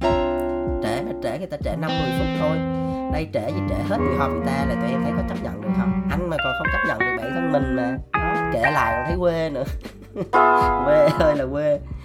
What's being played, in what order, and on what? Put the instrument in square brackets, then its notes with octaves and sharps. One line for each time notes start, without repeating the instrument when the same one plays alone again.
[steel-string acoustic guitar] C4 D4 F4 C#5 E5 A#5
[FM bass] E3
[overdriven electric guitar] C4
[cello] G2 D4
E2 C#5
F3 A#3
F#3 G3
[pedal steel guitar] F5
C5 C#5
F#4
C4
E3 G#4 G#5 D#6
D#5 G5 A5 C6
[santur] B3 F4 G#4 E5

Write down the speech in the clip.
Trễ mà trễ người ta trễ năm 10 phút thôi. Đây trễ gì trễ hết buổi họp người ta là tụi em thấy có chấp nhận được không? Anh mà còn không chấp nhận được bản thân mình mà. Đó kể lại còn thấy quê nữa. Quê ơi là quê.